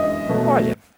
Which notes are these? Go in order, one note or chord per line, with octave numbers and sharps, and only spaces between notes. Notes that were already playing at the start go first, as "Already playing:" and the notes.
Already playing: F#2 E3 G#3 D#5 E5
B2 F#3 A3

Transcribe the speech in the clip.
Olha,